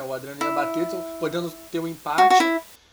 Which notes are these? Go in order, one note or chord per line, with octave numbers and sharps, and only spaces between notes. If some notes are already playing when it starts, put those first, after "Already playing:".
E4
F#4
F#4
E4